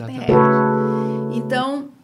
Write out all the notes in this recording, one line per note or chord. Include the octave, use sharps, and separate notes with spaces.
C#3 A3 F#4 A4 B4 C#5